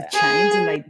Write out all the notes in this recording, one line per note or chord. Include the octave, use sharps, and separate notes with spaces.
G#4